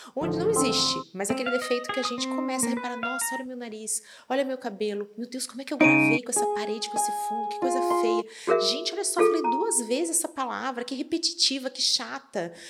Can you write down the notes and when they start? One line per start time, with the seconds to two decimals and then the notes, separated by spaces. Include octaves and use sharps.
0.21 A1 D3 F3 A4
0.56 C4
1.30 C4
1.46 F5
1.62 D#5
1.89 G#4
2.05 D#6
2.18 C4
2.63 A#3
2.77 B4
3.03 F5
3.21 A#5
5.81 C#3 D#4 D7 D#7
6.36 G#4
6.96 G#5
7.62 F4
7.90 C6
8.47 F#4 G#4 A#4 E5
9.18 F4 G#4 A4
9.44 A#5